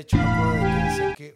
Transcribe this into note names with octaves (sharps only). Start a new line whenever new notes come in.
E1 A2 D4 F5 B5
G4 G#5